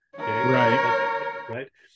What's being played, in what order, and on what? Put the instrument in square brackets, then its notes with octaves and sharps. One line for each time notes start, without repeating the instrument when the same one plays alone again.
[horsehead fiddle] A#4 C#5